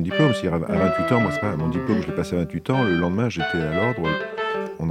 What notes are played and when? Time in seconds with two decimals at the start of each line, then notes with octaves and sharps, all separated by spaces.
0.11 G3 D5
0.76 F#3 E5
0.98 E3
1.20 D3
1.42 C3
1.60 B2
1.75 C3
1.92 F#3
2.09 G3
2.73 G3 G5
3.39 A3 F#5
3.60 A3
3.72 E5
3.82 A3
4.04 G3 C5
4.20 A3
4.38 A3 A4
4.54 G3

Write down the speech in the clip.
diplôme, à, à 28 ans, moi c'est pas mon diplôme, je l'ai passé à 28 ans. Le lendemain, j'étais à l'ordre. On